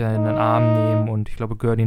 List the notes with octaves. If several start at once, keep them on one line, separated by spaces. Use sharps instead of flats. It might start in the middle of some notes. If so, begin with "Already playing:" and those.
D#4